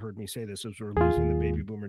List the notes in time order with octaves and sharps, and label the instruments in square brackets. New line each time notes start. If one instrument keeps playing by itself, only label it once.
[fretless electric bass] E2 [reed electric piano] F4 G#4
[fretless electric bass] D#2